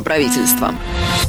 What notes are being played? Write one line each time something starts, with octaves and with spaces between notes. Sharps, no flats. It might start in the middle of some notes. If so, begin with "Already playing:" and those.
B3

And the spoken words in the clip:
правительство.